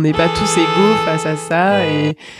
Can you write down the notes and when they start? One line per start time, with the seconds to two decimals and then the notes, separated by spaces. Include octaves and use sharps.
0.10 E3 G#4 A4
1.69 G#2 B4